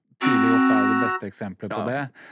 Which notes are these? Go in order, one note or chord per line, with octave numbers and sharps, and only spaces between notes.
C4 F#4 A#5 E6